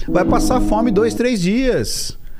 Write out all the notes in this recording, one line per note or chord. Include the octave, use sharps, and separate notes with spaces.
E3
G#2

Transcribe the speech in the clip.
Vai passar fome dois, três dias.